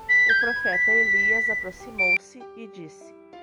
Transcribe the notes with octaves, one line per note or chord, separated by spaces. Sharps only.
B6
G6
G#6
G#6
B6
D7